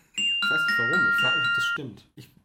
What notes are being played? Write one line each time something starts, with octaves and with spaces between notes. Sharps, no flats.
F7
F6
A#6
F6
F7
F6